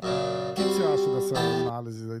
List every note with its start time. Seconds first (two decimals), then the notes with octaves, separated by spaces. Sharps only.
0.03 F#2 A#2 C#3
0.57 G3 C4 F#4
1.35 E2 A2 B3 G4 G5 A5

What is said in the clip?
O que, que você acha dessa análise aí?